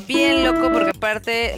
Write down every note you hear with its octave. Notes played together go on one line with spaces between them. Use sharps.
E4 E5
E4
D4